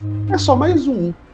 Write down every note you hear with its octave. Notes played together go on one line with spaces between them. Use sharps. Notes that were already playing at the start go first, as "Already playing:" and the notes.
Already playing: G#2
G2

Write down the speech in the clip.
é só mais um.